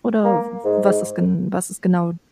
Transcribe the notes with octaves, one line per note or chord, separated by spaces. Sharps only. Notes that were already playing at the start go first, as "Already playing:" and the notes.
A#3
G#2
G#2